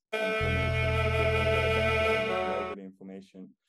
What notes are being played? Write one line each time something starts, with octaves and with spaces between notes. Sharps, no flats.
A3
E1
F#3